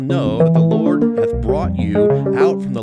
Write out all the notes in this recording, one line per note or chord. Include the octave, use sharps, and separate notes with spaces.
C#3
F2
E3
E3
A3
D3
A#3
A#3
B1
G3
F2
F2
G#3
C#3
G3
G3